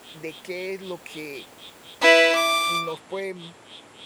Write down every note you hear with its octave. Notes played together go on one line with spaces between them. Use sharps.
E4 B4
D6